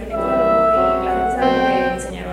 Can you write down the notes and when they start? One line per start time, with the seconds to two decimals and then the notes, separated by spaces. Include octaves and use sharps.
0.12 F#2 E3 G3 E5
0.75 F#2 F#3 C4
1.07 F#5
1.38 B2 F#3 C4 G5